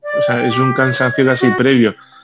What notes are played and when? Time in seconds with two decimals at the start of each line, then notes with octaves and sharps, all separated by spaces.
0.04 D5
0.27 G5
0.49 G4
0.78 C#5
1.13 D#5
1.40 F#4